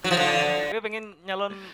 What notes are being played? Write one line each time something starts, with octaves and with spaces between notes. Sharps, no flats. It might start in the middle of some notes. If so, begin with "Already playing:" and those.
F#3
F3
D3